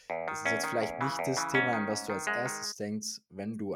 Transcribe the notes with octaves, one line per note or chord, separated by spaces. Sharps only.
E2
D#3
E2 C#4
D#3
E2
C#3 E3
E2
C#3 E3
G#2 C#4
D#3
G#2
D#3
F#2 G#3
D#3